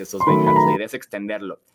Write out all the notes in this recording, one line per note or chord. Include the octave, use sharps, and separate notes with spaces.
C6
D#3 F#3 A3 B5
B5
A#5